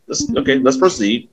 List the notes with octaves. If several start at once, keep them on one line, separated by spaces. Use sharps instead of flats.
D4
A#3
C#4
C4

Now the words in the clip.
Let's okay, let's proceed.